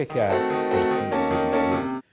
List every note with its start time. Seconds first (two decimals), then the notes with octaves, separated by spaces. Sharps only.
0.10 D#3
0.29 A3 C4 F#4 A4
0.50 D#3
0.71 A3 C4 F#4 A4
0.91 D#3
1.11 A#3 C#4 A4
1.31 D#3
1.51 A#3 C#4 A4
1.71 C3